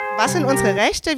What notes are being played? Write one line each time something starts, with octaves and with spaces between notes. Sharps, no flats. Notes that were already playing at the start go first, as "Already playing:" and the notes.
Already playing: G#4 C5
C3 G3
G4 A#4